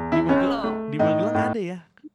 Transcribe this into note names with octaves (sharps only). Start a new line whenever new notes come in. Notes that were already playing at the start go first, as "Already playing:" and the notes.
Already playing: E2
E4
C#2 C#4
A3
A2 D#4
A2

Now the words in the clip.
Di Magel- Halo. di Magelang ada ya